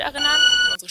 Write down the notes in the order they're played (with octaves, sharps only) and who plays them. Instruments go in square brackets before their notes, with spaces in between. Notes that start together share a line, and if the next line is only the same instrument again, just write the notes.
[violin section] F#6